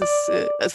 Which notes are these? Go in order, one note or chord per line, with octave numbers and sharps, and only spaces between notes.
D5